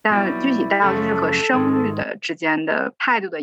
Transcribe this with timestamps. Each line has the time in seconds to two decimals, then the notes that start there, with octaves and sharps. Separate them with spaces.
0.10 B1 B2 G3 E4
0.81 F#2 C#3 F3 A3 A4
1.53 G#2 D#3 G#3 A4
1.71 A4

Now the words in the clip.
但具体到就是和生育的之间的态度的。